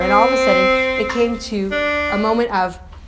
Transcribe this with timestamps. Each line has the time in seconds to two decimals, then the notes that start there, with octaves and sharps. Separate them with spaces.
0.01 C4
1.71 D4